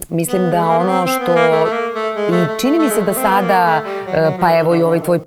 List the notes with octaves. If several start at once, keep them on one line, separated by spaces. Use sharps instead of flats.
B3
G#3
A3
A#3
B3
C4
C4
B3
A#3
A3
A3
A#3
A3
G#3
A3
A3
A3
A3
G#3
A3
C4
B3
A#3
A3
G3
F#3
F#3
F3
D#3
E3
D3
C#3
D3
E3
D#3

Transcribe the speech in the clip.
mislim da ono što I čini mi se da sada, e, pa evo i ovaj tvoj